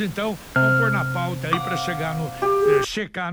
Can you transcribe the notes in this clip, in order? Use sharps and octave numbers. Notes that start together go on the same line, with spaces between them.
C3 F6
F5 F#5 D6
G4
G#4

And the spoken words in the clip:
então, vamos pôr na pauta aí para chegar no eh, checar